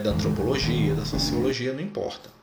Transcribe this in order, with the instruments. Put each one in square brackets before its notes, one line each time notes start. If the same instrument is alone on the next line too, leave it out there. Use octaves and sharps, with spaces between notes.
[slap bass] E2 G#2 D#3 G#3
B1
D#1 D#2 B2
F1 A3 D4